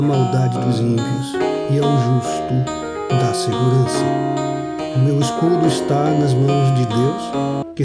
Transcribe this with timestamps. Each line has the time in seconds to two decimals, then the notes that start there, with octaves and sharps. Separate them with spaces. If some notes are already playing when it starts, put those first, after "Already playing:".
Already playing: A#2 A#4
0.13 F#3
0.56 C2
0.98 C#4
1.34 F#4
1.40 D#3 G#4
1.82 A#3
2.25 D#2
2.67 D#4
2.82 A#4
2.95 G#4
3.10 F3 F#4
3.52 A#3
3.86 D#4
3.94 C#3 F4
4.37 D#4
4.79 D#3
5.21 A#3
5.27 A#4
5.36 G#4
5.46 F#4
5.54 F4
5.64 F2 D#4
6.06 F2
6.48 F3
6.91 A#3
7.33 C#3 C#4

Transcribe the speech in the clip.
maldade dos ímpios e ao justo dá segurança. O meu escudo está nas mãos de Deus, que